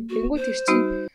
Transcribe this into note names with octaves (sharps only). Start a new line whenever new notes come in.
F#4
C5
G3 D#4 F#4